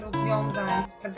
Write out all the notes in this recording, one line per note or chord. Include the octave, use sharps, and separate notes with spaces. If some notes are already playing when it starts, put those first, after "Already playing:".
C#3 E4
C5
E3 A#3 G5 A#5